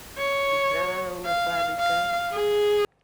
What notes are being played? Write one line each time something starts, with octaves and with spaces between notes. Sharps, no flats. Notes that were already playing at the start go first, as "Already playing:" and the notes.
C#5
F5
F5
G#4